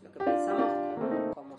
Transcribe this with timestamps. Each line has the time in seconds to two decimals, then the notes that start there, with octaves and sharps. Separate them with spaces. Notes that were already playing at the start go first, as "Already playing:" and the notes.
0.20 G4
0.26 D4 F4
0.50 G4
0.58 D4 F4
0.97 A#3
1.01 A3 C4
1.11 C4 D#4